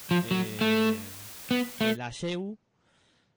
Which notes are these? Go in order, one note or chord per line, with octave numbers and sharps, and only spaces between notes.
F3
F#3
A3
B3
A3